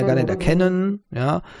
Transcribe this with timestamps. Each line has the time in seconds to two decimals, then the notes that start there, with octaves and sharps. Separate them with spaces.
0.01 G3
0.10 E3
0.18 D#3
0.27 F#3
0.35 F3